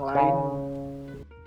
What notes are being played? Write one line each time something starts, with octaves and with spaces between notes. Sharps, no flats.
C#3